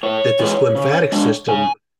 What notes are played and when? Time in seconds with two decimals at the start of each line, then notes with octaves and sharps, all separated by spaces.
0.03 A2 C#5
0.39 E3 G#3
0.75 C#3
1.12 G#3 D4
1.48 C#3 G#5